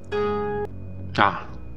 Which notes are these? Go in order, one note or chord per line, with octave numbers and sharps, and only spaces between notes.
G#2 G#4